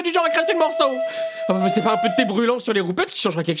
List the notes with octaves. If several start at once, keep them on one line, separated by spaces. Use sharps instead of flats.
E5
F5
E5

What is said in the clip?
du genre à cracher le morceau. Ah bah, c'est pas un peu de thé brûlant sur les roupettes qui changera quelque